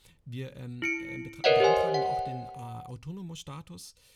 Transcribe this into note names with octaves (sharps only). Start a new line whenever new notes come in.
E4 C#7 D7
A#4 B4 C#5 D#5 E5 F#5
G4 C5 G#5
F#5